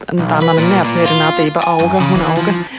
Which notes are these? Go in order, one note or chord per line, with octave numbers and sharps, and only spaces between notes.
B1
B4
A#2
A#2
F4
G#5
F#2
C#3
E3
F3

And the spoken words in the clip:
tā mana neapmierinātība auga un auga.